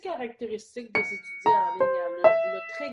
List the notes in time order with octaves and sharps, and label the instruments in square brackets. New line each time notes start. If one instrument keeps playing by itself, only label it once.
[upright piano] C#7
A#5
C5
E5